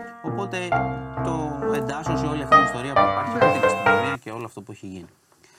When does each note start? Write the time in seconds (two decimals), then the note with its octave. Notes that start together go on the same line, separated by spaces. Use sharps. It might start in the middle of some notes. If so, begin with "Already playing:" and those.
Already playing: A#3
0.27 A#2
0.72 C2 F5
1.17 C2
1.62 A3
2.06 C2
2.51 A#3 D#5
2.96 G2 D5
3.41 G2 C5
3.63 C5
3.86 G2 A#4